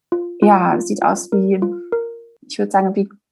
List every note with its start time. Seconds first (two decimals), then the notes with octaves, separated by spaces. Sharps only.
0.12 F4
0.42 F4
0.73 F4
1.02 F4
1.32 A#4
1.62 F4
1.92 A#4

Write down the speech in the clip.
Ja, sieht aus wie, ich würde sagen, wie